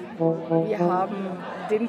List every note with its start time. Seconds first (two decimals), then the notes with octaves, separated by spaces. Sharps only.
0.19 E3
0.50 E3
0.78 F3